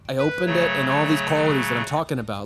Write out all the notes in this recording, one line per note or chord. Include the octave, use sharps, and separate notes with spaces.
B4
C#3 F#3 A3 C#5
C#5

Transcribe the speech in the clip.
I opened it and all these qualities that I'm talking about.